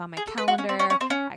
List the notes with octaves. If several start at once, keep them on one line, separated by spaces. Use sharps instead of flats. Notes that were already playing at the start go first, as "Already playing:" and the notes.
G#4
A4
B4
F#4
C#4
C4
C#4
C#4
C4
C#4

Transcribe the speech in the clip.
on my calendar. I